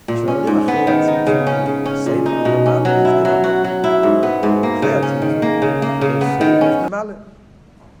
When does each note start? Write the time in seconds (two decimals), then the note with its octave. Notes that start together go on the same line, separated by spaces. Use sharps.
0.08 A#2
0.28 C#4
0.47 G#2
0.68 B3
0.87 D#3
1.08 D#4
1.27 C#3
1.47 C#4
1.66 C#3
1.86 C#4
2.06 A#2
2.26 D#4
2.45 B2
2.66 C#4
2.85 F#3
3.05 E4
3.25 F#3
3.44 F#4
3.64 F#3
3.84 E4
4.03 G#2
4.23 B3
4.43 G#2
4.63 A#3
4.82 C#3
5.03 C#4
5.22 D#3
5.42 A#3
5.62 C#3
5.82 A#3
6.01 C#3
6.21 B3
6.41 D#3
6.61 C#4